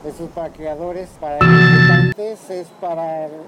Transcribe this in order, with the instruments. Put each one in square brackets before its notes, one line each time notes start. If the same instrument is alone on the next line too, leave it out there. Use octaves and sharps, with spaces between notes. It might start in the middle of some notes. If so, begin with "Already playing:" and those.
[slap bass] F1 A#1 A#2 [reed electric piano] E3 F#4 [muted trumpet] A5 [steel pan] E6